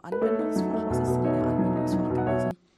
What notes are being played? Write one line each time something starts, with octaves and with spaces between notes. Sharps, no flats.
B4
A3 A4 C#5
D#4
F#3
A3
B2
B2
D#4 C#5 E5
B2
F#3
D#4
F#3
B2
F#5
B2 C#5 E5